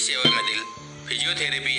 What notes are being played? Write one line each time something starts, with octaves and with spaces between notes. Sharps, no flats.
C6